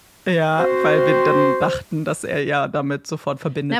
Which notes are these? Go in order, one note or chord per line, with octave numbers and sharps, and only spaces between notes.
C4 F#4 C5